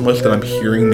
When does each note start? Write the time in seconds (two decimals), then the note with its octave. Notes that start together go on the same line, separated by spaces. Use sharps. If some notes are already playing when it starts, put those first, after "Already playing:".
Already playing: B2
0.20 C5
0.49 B4
0.76 A4